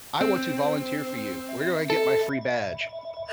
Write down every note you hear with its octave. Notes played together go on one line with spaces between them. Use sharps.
C4
A4